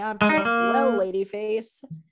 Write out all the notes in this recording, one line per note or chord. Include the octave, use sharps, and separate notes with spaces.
G#3
D#4
G3
A#3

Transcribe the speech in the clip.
option." Well, ladyface,